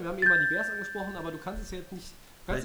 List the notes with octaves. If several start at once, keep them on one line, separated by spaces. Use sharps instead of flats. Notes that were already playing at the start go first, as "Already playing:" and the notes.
G6 A6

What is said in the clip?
Wir haben eben mal die Bears angesprochen, aber du kannst es jetzt nicht, du kannst